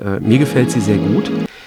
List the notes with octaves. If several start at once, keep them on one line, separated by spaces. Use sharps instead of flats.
G#2 E3 A#3 C#4 G#4